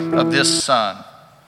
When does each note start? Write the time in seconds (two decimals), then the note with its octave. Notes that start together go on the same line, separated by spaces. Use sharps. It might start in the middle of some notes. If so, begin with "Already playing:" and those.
Already playing: E3
0.12 E3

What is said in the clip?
of this sun,